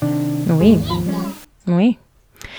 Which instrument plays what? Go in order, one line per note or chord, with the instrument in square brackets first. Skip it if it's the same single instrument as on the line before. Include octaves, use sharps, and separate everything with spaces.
[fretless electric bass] C3 D#3 [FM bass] D4
[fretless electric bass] G#1 D#2 [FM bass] G#3
[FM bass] F3
[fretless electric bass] G3 G#3 C#4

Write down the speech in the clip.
Oui. Oui.